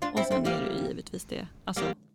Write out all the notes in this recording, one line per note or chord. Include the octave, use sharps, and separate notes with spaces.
D4 F4
C4 E4
A3 C4
G3 A#3
G3 A#3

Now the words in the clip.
Och sen är det ju givetvis det, alltså